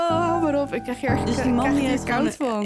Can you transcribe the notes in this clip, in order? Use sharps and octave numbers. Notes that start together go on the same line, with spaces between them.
A1 A2 G3 F#5
F#5
G5
E1 E2 D3 G5
E5
C#3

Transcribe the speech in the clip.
hou maar op. Ik krijg hier Dus die man die heeft gewoon koud van.